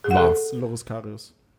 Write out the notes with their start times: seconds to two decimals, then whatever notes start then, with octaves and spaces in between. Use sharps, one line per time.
0.04 G#4
0.11 F#5
0.17 A4